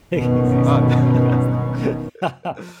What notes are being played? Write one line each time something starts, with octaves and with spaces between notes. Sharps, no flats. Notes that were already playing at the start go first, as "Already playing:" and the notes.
G1 F#2 B2 D#3 B3 C#4